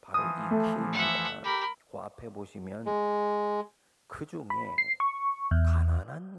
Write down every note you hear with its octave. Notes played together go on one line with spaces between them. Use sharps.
E3 F3 D#6
A3
E5 F#5
G4 A#4 B5
G#3
B5
C7
C#6
E2